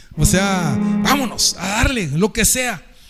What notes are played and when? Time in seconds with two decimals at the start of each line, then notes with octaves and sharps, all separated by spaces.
0.14 F2 G#3